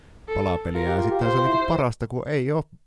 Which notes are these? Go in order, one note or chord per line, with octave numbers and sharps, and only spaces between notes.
A4
F4 A#4
G4
F4
G4
F4 C5
E4